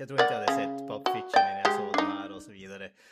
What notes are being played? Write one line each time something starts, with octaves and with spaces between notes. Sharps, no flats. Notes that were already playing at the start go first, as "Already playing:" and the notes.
A#4 D5 F#5
C#3
F#4
D5 G5
G#3 G4
D4 D#4